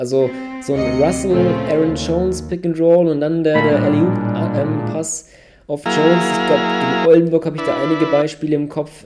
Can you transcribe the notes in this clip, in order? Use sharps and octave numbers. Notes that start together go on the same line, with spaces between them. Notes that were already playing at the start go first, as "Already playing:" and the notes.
C4
D2 C3 D#5 C#7
A#2 C#3 A3 C4 C#4 F4
D#2
A#2 A3 A#3 B5
A2 G3 G#3 D4
F#3 A#3 E4 G#4 F5 A#5
D4 E4 B4